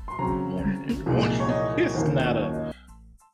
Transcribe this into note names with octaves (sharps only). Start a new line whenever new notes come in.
C6
C#3 F#3 C4 A#5
C2 A#2 F3 G#3 D#4
C#5
D#5
D#2 D#3 A#3 C#4 F4 C5
D#5
C#5
C#5
D#5